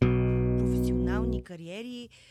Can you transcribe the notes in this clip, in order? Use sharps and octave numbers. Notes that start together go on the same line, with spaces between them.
B1 B2